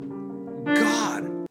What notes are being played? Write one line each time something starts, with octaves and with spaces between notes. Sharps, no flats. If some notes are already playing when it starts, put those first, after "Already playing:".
Already playing: C#3 G3 A#3
G3
A#3
A#3
F3 D4
E4
F3
F3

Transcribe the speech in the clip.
God